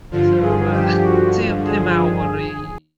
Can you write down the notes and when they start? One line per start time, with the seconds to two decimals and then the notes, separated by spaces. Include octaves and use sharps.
0.11 G2 D3 F3 F4
0.42 G#4
0.72 G4
1.03 F#4
1.64 G#4